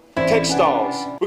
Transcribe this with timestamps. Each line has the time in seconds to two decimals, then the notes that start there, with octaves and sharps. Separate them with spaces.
0.16 A1 C4 E4 C5 D5 G#6
0.49 C3 G3 C#4 D4 B4 F#5 G#5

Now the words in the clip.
textiles. We're